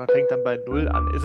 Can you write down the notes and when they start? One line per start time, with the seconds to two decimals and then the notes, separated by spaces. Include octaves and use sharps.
0.09 B4
0.71 D2
0.94 D6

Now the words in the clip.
man fängt dann bei Null an. Ist